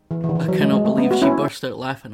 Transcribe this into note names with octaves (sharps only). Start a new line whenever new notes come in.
E3
E3
D#3
E3
F#3
G#3
G#3
A3
B3
F#4
C#4 E4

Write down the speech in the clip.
I cannot believe she burst out laughing.